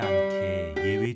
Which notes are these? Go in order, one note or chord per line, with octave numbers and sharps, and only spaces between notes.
G3
G4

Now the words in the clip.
않게 예외